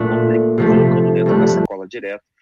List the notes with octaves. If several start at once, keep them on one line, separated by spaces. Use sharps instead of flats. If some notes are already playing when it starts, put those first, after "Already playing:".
Already playing: A#2 A3 D4
C3 F3 A3
G2 F3 A3 D4